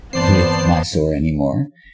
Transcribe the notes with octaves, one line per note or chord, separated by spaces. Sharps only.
G2 E3 B3 C4 C5 D5 A5 C7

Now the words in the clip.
with Mysore anymore.